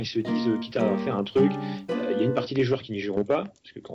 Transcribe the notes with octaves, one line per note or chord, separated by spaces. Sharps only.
A#3 F4 D#5
G3 A#3 G4 A#4 C5 C#5
C#3 G3 D4
A#3 B3 D4 F4 B4 C5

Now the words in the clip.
ils se disent, euh, quitte à faire un truc, euh, il y a une partie des joueurs qui n'y joueront pas, parce que quand